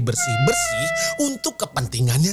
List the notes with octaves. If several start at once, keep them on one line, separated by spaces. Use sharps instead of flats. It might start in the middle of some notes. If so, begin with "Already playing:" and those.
F5
E5